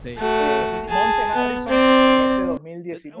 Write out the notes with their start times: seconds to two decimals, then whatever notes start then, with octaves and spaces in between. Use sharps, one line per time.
0.18 A3 F#4
0.89 G#4 A5
1.35 B3
1.68 C4 D5